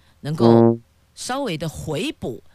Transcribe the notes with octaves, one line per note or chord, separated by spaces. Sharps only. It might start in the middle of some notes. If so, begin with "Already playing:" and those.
A#2